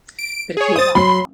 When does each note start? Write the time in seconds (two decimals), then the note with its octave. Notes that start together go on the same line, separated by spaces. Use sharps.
0.19 D7
0.57 G#4 C#5
0.76 C5 D#6 A6
0.95 F#3 B5 C6